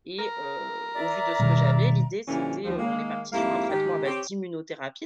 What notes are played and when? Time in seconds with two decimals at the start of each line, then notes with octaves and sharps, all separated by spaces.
0.19 A#4
0.95 D5 E5 A#5
1.40 B2 D#3 G3
2.28 G2 A#2 D3 E3 F3 C#4
2.64 D#2 F3
2.78 D#3 G#3 A#3
3.33 F2 G#2 A#3 E4 G4 F5
3.70 G#2 D#3 G4
4.06 C4 G4 C#5